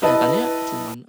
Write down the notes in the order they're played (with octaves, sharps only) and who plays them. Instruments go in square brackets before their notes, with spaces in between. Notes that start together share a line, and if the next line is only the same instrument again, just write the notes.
[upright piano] E4 B4 D#5 A5